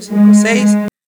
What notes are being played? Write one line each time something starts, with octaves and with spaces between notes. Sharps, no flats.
G#3
G#3